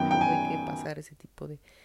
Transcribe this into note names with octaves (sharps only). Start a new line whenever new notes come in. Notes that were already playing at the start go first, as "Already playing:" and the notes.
Already playing: F#2 D#3 F#3 B3 G5
G5
G#5